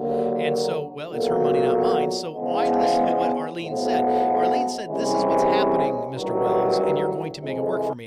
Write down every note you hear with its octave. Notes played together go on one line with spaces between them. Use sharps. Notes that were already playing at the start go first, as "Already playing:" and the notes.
Already playing: D#2 D3 F#3 A#3
B1 A#2 F#3
E2 C#3 F3 G#3 B3
B1 A2 F3 G#3 B3
C2 C3 E3 G#3 C#4
A1 G2 D#3 F#3
F2 C3 E3 G#3